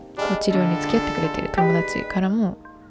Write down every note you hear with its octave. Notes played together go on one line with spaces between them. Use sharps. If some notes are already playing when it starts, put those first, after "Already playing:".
G3 G#3 D4 F5
D3 A4
G4 B4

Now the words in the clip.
こう治療に付き合ってくれてる友達からも